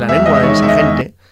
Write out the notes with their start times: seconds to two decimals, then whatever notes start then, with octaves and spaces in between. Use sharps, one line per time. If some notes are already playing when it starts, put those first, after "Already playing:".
Already playing: G#3
0.09 E2 E5
0.26 G#3 D#5
0.42 D#3 C#5
0.59 G#3 E5
0.69 D#5
0.76 E2